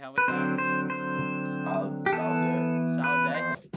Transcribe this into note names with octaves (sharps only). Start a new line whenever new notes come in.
B4
D3 F#3 C4 C5
C5
C5
G4
E3 B3 A4
B4
C5